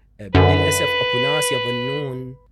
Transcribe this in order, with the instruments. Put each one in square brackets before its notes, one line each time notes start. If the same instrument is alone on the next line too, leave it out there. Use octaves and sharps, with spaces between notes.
[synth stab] F#2 D3 [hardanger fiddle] B4